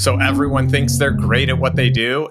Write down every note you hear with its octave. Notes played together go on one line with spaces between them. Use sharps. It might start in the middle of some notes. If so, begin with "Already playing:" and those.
Already playing: G2
C#4
C#4
F2 C3 C4
A#3
F2 C3 G#3
F3
E3
C3 F3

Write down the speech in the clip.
So everyone thinks they're great at what they do